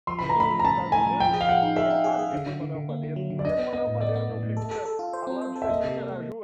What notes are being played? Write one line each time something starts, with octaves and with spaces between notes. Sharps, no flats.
F3 C6
C#3 B5
A#5
A3 B5
F3
A#5
C#3 A5
C#3
A3 G#5
F3
F3 G5
G#4
F5
F3 F#5
D#4
G#4 E5
D#4
G#4
G#4
D3
D3
D3
D3
A#3
D3
F#3
D3
D5
D4 D#5
B3
B3 D#5
A2
D#5
B3 D5
B3
A2
A2
A4
A4
A4
F4
C5
C4
C5
A4
E5
A#3 D#5
C3
A#3
A#3